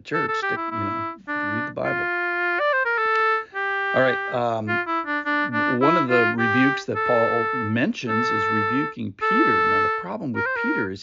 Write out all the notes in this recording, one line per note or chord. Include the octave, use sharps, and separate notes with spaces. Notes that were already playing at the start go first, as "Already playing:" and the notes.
A4
A4
G4
E4
E4
D4
F4
D5
C5
A#4
A4
G4
F4
E4
D4
D4
D4
E4
F4
G4
A4
A4
A4
A#4
C5
A#4